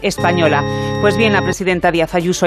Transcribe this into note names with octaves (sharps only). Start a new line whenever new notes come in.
G#2 C#3 G#4 C5 A#6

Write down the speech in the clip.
Española. Pues bien, la presidenta Díaz Ayuso